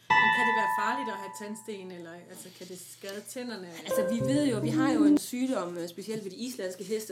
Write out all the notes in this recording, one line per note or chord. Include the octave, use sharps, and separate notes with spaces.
A5 B5 A#6 B6
C5
C3
D#4
D4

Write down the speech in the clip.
Men kan det være farligt at have tandsten, eller altså, kan det skade tænderne? Eller? Altså vi ved jo, vi har jo en sygdom, øh, specielt ved de islandske heste,